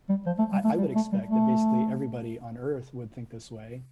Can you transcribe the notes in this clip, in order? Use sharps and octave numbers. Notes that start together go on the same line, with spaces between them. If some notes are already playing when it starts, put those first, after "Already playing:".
G3
F3
A3
G3
A3
G3
A3
G3
A3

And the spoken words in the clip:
I, I, would expect that basically everybody on Earth would think this way.